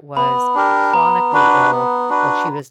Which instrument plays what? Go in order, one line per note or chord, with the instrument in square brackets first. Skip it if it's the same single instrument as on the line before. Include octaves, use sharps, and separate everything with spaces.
[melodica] B3 [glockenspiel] B5
[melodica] D4 G4 A#4
[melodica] B3 [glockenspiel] A#5
[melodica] D4 F#4 B4
B3
D4 F#4 B4